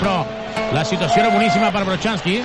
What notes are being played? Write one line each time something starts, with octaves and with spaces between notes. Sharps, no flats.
A3
A3
F5